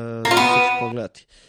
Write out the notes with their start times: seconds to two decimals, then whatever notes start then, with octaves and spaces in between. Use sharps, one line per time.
0.25 A#3
0.31 F4
0.37 B3